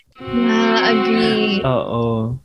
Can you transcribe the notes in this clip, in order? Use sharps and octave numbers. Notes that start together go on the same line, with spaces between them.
C4 F#4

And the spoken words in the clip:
yeah, agree. Oo.